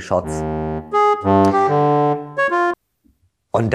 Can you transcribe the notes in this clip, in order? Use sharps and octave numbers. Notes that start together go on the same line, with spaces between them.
D#2
G#4
G2
G4
D3
C#5
F4